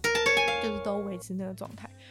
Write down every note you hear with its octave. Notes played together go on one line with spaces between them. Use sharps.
A#4
A5
C#5
G#5
F5